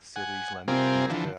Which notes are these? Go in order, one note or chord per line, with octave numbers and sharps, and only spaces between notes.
F#5 G#5
C3 G3 C4 F4 A#4 G#5
D3 E3 F3